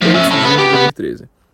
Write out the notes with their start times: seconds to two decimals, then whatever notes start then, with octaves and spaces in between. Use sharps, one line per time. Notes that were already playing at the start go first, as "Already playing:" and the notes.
0.02 A2 F3
0.14 C#4 E5
0.31 E4 A4
0.45 B3
0.59 G4
0.74 B3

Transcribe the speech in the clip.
Antes de junho de 2013.